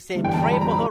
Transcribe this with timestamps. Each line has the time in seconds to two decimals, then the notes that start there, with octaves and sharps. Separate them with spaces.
0.15 G1 G2 E3
0.24 G5
0.34 A5
0.43 A#5
0.52 B5
0.61 A#5
0.71 B5